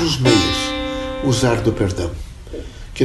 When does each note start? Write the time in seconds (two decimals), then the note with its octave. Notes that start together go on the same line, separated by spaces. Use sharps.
0.25 C4 D4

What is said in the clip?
os meios, usar do perdão. Que